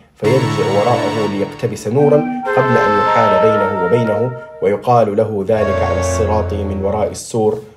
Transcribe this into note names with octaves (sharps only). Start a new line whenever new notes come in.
A2 D3 E4 A4 A#5 C#6
B3 G5
G#4 A4 C5
D#5 A#5
A#4
F2 A#2 A3 C#5
F#3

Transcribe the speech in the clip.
فيرجع وراءه ليقتبس نورا قبل أن يحال بينه وبينه ويقال له ذلك على الصراط من وراء السور.